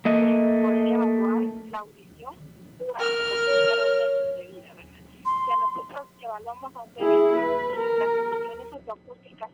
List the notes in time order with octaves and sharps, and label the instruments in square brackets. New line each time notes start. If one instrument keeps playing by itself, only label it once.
[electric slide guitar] A3 A#3 D#5
[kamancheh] A#4 F6
[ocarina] C#5
C#5
C6
[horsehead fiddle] E4 G#4
B4
A#4